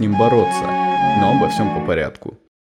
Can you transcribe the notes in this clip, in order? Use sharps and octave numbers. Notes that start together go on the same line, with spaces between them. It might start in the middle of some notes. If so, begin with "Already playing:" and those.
Already playing: E2 C#3 E3
G#5
F#3 C#4 F#4 C#5 G#5
G#5
D2 C#3 F#3 A3
E3 A3 D4 F#4